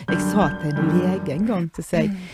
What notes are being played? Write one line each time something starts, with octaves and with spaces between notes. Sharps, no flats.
F#2 D3 G3 G6
G6
F#2 D3 G3